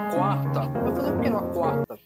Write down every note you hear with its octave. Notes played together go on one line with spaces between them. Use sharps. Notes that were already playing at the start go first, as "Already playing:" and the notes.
Already playing: G#3
C#3
D#2
F2 A#3
G#3
F3
F2 G#2 G#3
A#2 A#3
F2
C#3 A#3 C#4